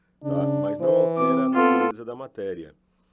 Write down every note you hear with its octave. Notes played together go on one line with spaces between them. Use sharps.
C#3 D4
E3 C5
C4 D6
B3 F4 A4